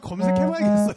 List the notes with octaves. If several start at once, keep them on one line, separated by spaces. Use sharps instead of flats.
F#3
G#3